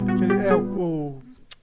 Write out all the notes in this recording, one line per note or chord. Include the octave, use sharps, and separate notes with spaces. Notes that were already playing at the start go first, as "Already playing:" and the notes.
Already playing: A#2 G3 B3
F#4
G4
G#4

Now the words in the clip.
Aquele, é o, o